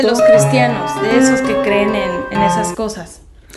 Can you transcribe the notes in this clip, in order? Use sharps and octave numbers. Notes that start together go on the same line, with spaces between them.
D#5
C#3
D4
G4
C4
C#5
G3
C5
F3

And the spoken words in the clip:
De, los cristianos, de esos que creen en, esas cosas.